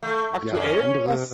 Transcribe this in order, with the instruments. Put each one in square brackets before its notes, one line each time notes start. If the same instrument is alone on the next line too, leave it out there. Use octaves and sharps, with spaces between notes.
[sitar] A3
D4
C#4
C#4